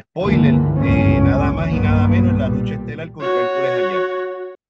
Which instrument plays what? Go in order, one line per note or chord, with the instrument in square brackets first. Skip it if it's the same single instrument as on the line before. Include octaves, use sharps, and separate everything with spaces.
[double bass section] C#2 G2 D3 E3 A#3
G1 C#2 F#2 A2 C#4
B1 G2 A#3 B3
A#2 G3
[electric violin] F#4 C#5